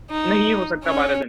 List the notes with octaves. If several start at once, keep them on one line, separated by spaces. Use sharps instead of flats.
D#4
C#4 C#5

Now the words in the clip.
नहीं हो सकता बारह दिन